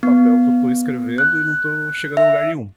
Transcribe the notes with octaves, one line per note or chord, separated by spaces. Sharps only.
B3
F#6
E5